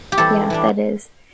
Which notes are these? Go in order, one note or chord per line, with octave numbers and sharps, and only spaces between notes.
G4
E3 G3 C4 E4 A4
E3 G3 D4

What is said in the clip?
Yeah. yeah, that is,